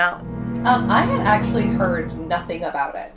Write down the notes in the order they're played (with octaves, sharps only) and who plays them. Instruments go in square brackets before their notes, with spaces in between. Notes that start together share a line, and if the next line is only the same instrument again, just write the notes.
[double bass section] B1 G2 C#3 E3 A#3 B3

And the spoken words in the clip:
out. Um, I had actually heard nothing about it.